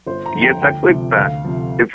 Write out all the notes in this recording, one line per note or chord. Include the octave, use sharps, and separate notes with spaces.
G1 C5
A#5
F2 D3 F3
G5
D2 G5
C3 F3
D2 F5
C3 F3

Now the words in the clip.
y esa cuesta es